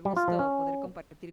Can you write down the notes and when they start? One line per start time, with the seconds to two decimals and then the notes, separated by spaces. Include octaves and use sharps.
0.05 G3
0.17 F4
0.28 F3
0.39 C#4